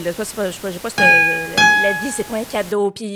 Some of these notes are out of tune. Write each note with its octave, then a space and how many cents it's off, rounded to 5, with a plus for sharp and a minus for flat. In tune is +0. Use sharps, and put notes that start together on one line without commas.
G#5 -20
G#5 +20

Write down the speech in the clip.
Là. Pas- je sais pas- j'ai pas cette- euh, la vie, c'est pas un cadeau, puis